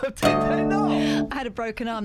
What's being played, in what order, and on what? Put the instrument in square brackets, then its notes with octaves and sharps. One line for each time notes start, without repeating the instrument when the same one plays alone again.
[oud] D2 D#5